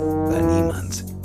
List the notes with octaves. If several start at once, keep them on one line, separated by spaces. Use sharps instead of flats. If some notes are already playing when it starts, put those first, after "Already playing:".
Already playing: D#3
E3